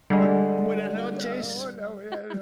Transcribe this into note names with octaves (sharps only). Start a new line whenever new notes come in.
D3 G3 G#3